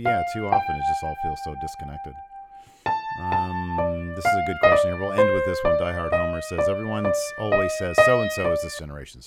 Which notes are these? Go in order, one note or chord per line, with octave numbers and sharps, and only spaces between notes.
F5
G5
A5
A5
D5
F5
D#5
D5
C5
D5
D#5
D5
D5
D#5
D#5
D5